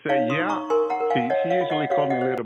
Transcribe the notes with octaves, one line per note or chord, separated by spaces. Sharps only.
D#4 C#5 F5
C6 D#6
D#4
A#5 C#6
A#4 G#5 C6
F#5 A#5
A#4
F5 G#5
C#5 D#5 F#5
C#5 F5
F4
D#5 F#5
F#4 C#5 F5
D#5 F#5
C5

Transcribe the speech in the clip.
said, yeah. She she usually called me little